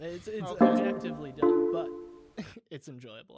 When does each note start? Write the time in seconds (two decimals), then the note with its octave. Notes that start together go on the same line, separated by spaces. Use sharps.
0.61 A#3 D4 G4 C5 D#5
1.42 D4 F4 A4